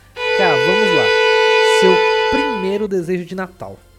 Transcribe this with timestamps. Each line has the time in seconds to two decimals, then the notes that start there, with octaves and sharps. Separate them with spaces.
0.17 A4 B4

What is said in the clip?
Cá, vamos lá. Seu primeiro desejo de Natal.